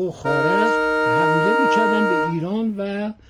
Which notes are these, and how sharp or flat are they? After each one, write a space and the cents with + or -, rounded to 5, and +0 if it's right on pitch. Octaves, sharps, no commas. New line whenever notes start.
D#4 -5 A#4 +0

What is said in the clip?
و خارزم حمله می‌کردن به ایران و